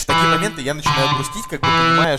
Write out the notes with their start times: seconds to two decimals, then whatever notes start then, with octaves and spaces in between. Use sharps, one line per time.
0.10 E3
0.87 D3
1.64 E3